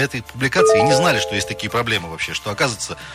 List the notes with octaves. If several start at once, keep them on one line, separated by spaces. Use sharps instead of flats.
A4
E5
G#5
C5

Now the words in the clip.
этой публикации и не знали, что есть такие проблемы вообще, что, оказывается,